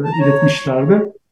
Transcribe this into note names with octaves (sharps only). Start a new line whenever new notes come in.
A5
A#5
C#5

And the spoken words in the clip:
iletmişlerdi.